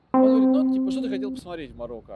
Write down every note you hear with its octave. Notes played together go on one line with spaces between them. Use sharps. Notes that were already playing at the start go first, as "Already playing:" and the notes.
C4